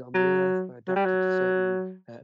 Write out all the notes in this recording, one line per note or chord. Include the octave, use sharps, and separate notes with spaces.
F#3
F#3
G3
F#3